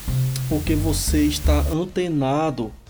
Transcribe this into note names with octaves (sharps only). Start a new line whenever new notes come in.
C3
E2
F#1
D2
D2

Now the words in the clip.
Porque você está antenado